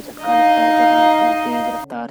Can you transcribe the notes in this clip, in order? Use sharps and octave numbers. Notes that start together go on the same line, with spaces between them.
D#4 D#5 F5